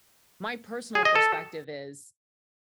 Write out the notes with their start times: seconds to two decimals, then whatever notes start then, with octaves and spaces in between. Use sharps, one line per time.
0.95 G#4
1.05 D#5
1.16 A4